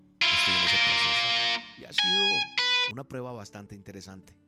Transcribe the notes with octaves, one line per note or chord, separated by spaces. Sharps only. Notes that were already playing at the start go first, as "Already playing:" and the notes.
E4 F4
A#3 F4
G#5
B4